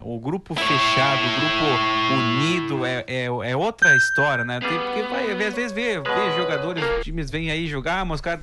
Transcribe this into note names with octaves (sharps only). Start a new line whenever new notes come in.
E4 C#5
G6
G3 B3 G#4 F5
C#5
B2 G#3 B4
A#3 F4 A4 A#4 F5